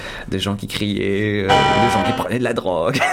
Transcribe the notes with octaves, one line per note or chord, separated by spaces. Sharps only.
C#2 G3 G5 F#7
C4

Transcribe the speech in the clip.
des gens qui criaient, euh, des gens qui prenaient de la drogue.